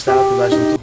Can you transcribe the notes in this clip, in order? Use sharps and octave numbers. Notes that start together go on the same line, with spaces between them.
G4
D#4